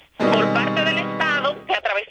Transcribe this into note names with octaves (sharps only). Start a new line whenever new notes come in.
B2 D#3 G3 G#3 C4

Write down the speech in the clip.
por parte del Estado, que a través